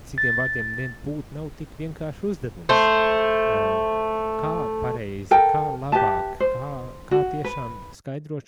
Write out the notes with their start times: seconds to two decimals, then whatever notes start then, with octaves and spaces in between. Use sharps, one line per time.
0.18 A6
2.69 A3 C5
5.31 A4 A#4 G5
5.92 G4 B4 E5 A5
6.40 C5
7.11 F#4
7.44 B4